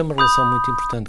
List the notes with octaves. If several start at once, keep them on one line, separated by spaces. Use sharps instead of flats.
B5 D#6 G6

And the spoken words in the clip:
é uma relação muito importante,